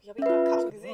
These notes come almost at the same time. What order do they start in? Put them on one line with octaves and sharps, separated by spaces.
C#4 E5 B4 F4